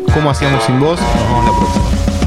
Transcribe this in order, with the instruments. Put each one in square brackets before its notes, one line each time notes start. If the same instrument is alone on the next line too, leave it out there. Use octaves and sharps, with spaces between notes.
[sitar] A#2
A#2
[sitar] A2 [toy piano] A4
[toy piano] F#4
[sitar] A#2 [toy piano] G4
[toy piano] F#4
F4
E4
F4